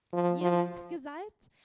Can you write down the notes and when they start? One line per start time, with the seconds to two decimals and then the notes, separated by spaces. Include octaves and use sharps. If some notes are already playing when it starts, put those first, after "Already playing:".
0.13 F3
0.41 F3